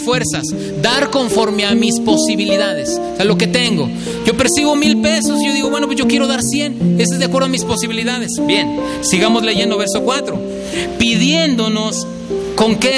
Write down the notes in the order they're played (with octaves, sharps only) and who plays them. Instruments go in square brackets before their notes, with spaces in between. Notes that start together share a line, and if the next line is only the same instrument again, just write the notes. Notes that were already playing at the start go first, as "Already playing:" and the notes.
Already playing: [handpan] D4
D#3
G3
A4
G4
A#3
D#4
D5
F4
F3
A#3
A#4
F4
A3
D4
A#4
A#3
C3
F3
F4
A4
A#3
D4
C5
F4
G3
C4
G3
F4
F3
A#3
C5
G4
G3